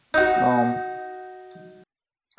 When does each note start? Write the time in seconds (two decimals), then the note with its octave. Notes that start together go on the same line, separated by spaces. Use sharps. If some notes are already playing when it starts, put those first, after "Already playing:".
0.14 D#4 F#4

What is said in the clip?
Da? Um,